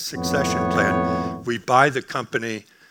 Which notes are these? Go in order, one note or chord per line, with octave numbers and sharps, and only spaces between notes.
G#1 F2 A2 B3 C#5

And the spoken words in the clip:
succession plan. We buy the company,